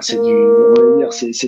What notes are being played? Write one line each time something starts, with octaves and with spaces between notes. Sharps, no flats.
A#3